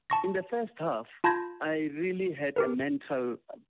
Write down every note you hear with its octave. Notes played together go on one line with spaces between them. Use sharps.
A5 C#6 A#6
F4 A5 B5 G6 G#6 A#6
G4 A#4 B4